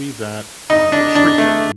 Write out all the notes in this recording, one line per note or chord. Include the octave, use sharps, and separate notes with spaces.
D#4
D4
D4
A3